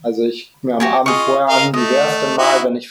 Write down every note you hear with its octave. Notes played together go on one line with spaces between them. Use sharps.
F#4 G4 G#5
F4 G#4 D#5 C#6
A#4 D#5 F5
A3 D#5
D#4 E4 F#4